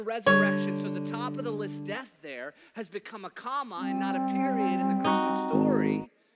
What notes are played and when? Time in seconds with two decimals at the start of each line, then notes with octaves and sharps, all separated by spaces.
0.26 D3 G3 C#5
3.77 G3 C4
5.04 D#4 F#4
5.52 G#1